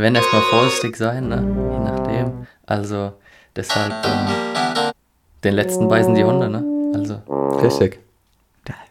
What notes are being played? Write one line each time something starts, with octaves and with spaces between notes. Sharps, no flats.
F#4 A#4 C5 C#5 C6 D#6
A#1 G3
C3
B2
D4 C#5 E5 G5 G#5 A#5
A2
D#2 B2 G3 C5 G5
F3 G3 A#3
D3 E3 G3 B3 E4
D3 A#3 C4 A4 A#4
F#3
D4
C#2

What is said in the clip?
werden erstmal vorsichtig sein, ne? Je nachdem. Also deshalb ähm, den letzten beißen die Hunde, ne? Also Richtig.